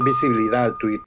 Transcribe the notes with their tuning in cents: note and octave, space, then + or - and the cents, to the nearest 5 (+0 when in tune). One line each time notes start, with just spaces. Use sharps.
D#6 -35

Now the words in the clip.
visibilidad al tweet,